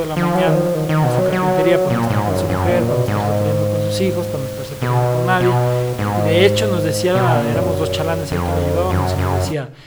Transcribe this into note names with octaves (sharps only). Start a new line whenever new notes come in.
F3
F#3
D#3
F3
D#3
D#3
B2
F#3
F#3
A#2
G#2
F#2
F#2
A#2
B2
G#2
B2
B2
G#2
B2
A#2
F#2
F2
F#2
F#2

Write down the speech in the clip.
de la mañana en su carpintería para no estar con su mujer, para no estarse peleando con sus hijos, para no estarse peleando con nadie. Y de hecho nos decía, éramos dos chalanes ahí que le ayudábamos y nos decía,